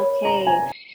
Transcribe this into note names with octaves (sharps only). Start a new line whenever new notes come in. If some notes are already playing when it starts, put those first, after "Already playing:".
Already playing: A#4 C#5 B5
A#5
G#5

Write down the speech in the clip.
Okay.